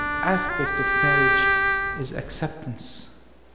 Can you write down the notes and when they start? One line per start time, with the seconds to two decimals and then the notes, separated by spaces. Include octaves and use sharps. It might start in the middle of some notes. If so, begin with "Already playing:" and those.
Already playing: D4
0.32 D4
0.49 F4
0.66 G4